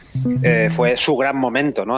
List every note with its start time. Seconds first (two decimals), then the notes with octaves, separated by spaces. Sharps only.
0.15 C3
0.25 B3
0.36 C3
0.46 E3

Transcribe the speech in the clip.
Eh, fue su gran momento, ¿no?